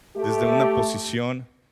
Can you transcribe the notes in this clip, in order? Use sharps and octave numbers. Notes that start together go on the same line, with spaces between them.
A3 G4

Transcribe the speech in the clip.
desde una posición